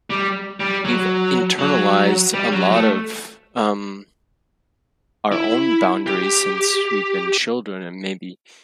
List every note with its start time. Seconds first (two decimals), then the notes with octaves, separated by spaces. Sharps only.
0.10 G3
0.60 G3
0.85 F#3
1.59 F#3
2.34 G3
2.53 F#3
2.72 A3
5.32 E4
6.06 G4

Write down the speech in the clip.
we've internalized a lot of um, our own boundaries since we've been children, and maybe